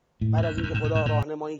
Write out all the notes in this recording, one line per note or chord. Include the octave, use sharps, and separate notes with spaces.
A2
E2
F#2
E2
F#2
G#2
A2
G#2
A2